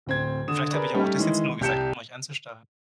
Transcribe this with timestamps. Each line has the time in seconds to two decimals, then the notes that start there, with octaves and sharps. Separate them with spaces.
0.06 D1 C4 G#6
0.48 D3 D#6 E7
0.71 G#4 A#4 B4 D5
0.94 G3 A3 C#4 D#4 G4
1.17 D#3 E3 G#3 D#4
1.61 C2 G4 A5 G6 C#7 E7